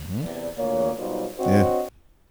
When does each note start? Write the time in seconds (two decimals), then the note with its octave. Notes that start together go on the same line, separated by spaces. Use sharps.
0.22 E2 C3 B3 D5
0.57 D2 A#2 A#3 C#5
0.98 B2 F#3 G3 D#4 F4 C5
1.39 C4 D4 F#4 C5 C#5 D#5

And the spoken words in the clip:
Mhm. Yeah, Yeah,